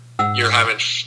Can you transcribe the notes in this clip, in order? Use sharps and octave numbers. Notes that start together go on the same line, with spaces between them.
G#2 F#5 E6